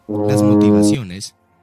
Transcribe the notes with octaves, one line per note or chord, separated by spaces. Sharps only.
G#2